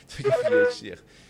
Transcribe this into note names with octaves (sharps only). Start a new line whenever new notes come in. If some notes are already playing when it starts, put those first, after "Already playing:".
G#4
E5
B4
D#5
B4